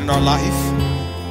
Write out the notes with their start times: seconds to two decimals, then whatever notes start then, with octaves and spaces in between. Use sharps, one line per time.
0.11 C#2 C#3 C#4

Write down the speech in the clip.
in our life.